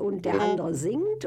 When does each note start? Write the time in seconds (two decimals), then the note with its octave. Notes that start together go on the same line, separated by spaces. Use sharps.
0.25 G#2
0.32 G2
0.39 G#3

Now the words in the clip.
und der andere singt.